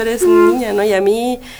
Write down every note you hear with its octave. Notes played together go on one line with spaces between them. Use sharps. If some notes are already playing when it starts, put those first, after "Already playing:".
F#4
F4